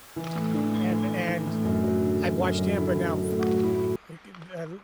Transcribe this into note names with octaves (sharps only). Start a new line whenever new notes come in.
E3
A2
E3 D4
A2
E3
A2
E3
A2
F#2
F#3
D3
F#2
F#2
F#3
D3 E4
F#2
F#3 A4
A2
F#4
F#3
E4
A2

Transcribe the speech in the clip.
and and I've watched Tampa now uh,